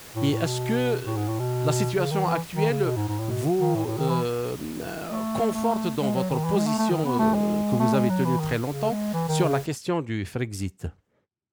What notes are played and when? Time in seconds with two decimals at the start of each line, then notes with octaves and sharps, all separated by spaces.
0.16 A2
0.30 A2
0.46 B2
1.06 A2
1.17 G#2
1.28 A2
1.39 B2
1.96 C#3
2.11 D#3
2.26 E3
2.55 D#3
2.70 C#3
2.86 B2
2.96 G#2
3.08 G#2
3.19 A2
3.30 B2
3.60 D#3
3.75 A2
3.86 A2
3.97 D#3
4.09 E3
5.10 A3
5.54 A3
6.00 G#3
6.15 F#3
6.30 D#3
6.44 E3
6.56 G#3
6.67 A3
6.79 A3
6.90 D#3
7.05 B3
7.19 A3
7.34 G#3
7.79 A3
7.95 G#3
8.10 F#3
8.24 E3
8.40 D#3
8.69 C#3
8.91 G#3
9.14 E3
9.29 D#3
9.44 C#3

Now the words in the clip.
Et est-ce que euh, la situation actuelle vous conforte dans votre position que vous avez tenue très longtemps sur la question du Frexit